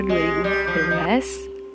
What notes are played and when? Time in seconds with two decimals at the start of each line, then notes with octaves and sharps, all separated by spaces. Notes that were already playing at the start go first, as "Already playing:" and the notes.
0.09 G#3
0.44 G3
0.67 F3
0.90 D#3